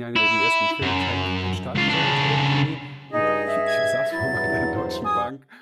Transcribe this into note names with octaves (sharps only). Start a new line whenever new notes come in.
E4
F#2
C#2 F4
C#3 D4
G2 D#4 G#4 D#5
E5
G#6
E2 G2 F#3 E4 A6
C5
G#5 D#6